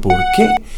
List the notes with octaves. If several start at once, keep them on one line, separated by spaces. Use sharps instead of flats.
F#5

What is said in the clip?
¿Por qué?